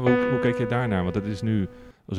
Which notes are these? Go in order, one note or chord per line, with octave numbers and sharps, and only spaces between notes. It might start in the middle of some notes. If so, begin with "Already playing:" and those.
B3